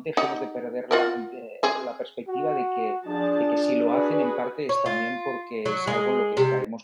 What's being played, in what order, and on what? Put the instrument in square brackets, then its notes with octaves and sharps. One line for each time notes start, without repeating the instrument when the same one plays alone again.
[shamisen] D#4 G4 F#5
F4 F#4 A#4
C4 G#4
[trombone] F#4
[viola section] F3 G#4 A5 [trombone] D4
[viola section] F#4 G#4 B4
[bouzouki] C#5
F4
F#3
G#3
C3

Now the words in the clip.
dejemos de perder la, la perspectiva de que, de que si lo hacen en parte es también porque es algo en lo que caemos